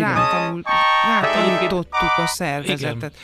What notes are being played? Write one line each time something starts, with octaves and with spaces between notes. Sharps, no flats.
G#3 C#4 D#5 A5 D#6
D#5 G5 A5 A#5 C#6
G#3 D#4 G4 A4 D5 E5
D#5 F#5 A#5 B5 D6